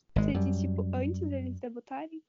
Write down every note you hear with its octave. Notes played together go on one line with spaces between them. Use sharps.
G#1 G#3
F#2 G3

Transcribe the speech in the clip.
Você diz, tipo, antes deles debutarem?